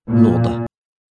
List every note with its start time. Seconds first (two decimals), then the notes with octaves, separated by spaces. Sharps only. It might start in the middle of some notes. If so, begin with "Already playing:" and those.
0.11 A#2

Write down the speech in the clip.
nåde.